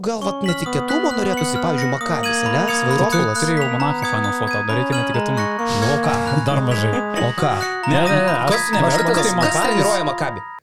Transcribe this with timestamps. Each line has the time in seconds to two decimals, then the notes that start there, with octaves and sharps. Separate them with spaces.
0.22 C#4 C#6
0.44 F6 B6 F#7
0.66 B3 D#6
0.89 F#6 B6 F#7
1.11 B3 F#6
1.33 C#7 F#7
1.56 F6
1.78 A#6 C#7
2.01 A#3 D#6
2.23 G#6 D#7 F#7
2.46 B5
2.68 D#6 G#6 C#7 F7
2.91 B5
3.12 D#6 F#6 C#7
3.35 A#3 F#6
3.57 B6 F7
3.80 B3 A#5
4.02 D#6 G#6 C#7
4.24 D#6
4.47 G#6 D#7
4.69 C#4 B5
4.92 F6 G#6 D#7 F#7
5.14 G#3 A#5
5.37 C#6 F#6 A#6 C#7
5.59 A#3 C#6
5.82 F6 G#6 C#7
6.04 G#5
6.26 B5 F#6
6.48 G#3 D#6
6.71 G#6 B6 F7
6.93 D#6
7.16 A#6 C#7 F#7
7.39 F#4 D#6
7.61 F#6 A#6 C#7
7.83 F4 A#5
8.06 D#6 A#6 D#7
8.28 B5
8.50 D#6 G#6 B6
8.73 D#4 A#5
8.95 F6 A#6
9.18 F4 D#6
9.41 A#6 F7
9.62 B5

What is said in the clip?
gal vat netikėtumo norėtųsi, pavyzdžiui, Makabis, ne? Tai tu Svairopulas. turi jau Monaco Final Four, tau dar reikia netikėtumų. Nu o ką? Dar mažai. O ką? Ne, Ne, ne, ne, aš- kas nevertas, aš- Kas, tai kas Makabis. treniruoja Makabį?